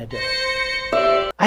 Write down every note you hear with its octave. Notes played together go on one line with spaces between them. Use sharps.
C5 A#6 C#7
G4 C5 D5 E5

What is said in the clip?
to do it. I